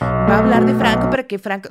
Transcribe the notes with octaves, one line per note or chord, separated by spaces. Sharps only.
B1
A3
B2
B1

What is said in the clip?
va a hablar de Franco, pero que Franco...